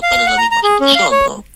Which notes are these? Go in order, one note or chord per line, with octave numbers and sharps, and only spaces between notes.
F5
F#5
A#5
A#5
G#4
C#4
F5
C#5